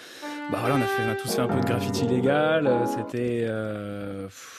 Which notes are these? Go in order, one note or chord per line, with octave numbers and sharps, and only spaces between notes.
D4
G4
F#3 G#3 A#3 F#4
G2 A#2 C#3
D#1 G3 A#3
B4 F6
G#3 B3 C#4 E4